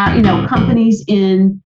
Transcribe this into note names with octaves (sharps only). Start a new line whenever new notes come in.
E2 G2
C2 A2 D3
A#1 C#3 F3